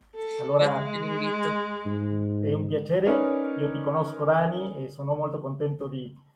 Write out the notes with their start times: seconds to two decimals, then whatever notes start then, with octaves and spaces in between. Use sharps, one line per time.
0.15 A4
0.63 G#3
1.86 G#2
3.06 C#4 D#4 A#4 B4 C#5 D5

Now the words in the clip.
Allora, grazie per l'invito. È un piacere io ti conosco Dani e sono molto contento di,